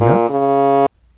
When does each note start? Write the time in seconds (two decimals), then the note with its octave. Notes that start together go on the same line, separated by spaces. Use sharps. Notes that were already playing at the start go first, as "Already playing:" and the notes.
Already playing: A#2
0.29 C#3